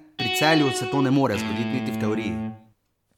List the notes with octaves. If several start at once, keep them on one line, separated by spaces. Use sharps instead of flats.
F#4
A2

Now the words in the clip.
Pri celju se to ne more zgoditi, niti v teoriji.